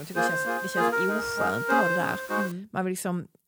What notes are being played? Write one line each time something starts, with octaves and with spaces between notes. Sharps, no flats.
A#3 F4 G#4 C5
A#3 F4 G#4
A#3 F4 G#4
A#4
G#3 D#4 G#4
G#3 D#4 G#4
C#4 G#4 C5
C#4 G#4
G#3 D#4 F#4 C5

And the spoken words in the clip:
Jag tycker det känns, det känns oskönt att ha det där. Man vill liksom,